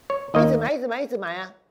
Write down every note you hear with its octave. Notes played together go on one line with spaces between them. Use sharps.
C#5
D#2 D#3 A#3 D#5